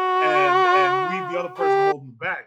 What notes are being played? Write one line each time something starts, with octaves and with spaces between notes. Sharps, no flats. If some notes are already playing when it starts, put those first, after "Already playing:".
Already playing: F#4
G4